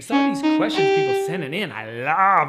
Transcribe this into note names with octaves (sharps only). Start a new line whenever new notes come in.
C#4
D#4
G4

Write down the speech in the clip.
Some of these questions people sending in. I love,